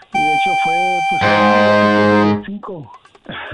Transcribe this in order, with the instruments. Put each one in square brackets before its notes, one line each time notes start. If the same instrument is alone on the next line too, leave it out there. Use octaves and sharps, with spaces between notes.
[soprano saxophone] G5
[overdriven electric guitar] G#2 [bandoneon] C5